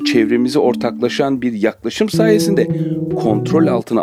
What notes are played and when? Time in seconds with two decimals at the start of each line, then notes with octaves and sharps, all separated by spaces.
0.01 D4
0.64 A3
2.14 E3
2.41 F3
2.70 D#3
3.11 F#4
3.30 B2
3.51 F#3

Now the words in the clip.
çevremizi ortaklaşan bir yaklaşım sayesinde kontrol altına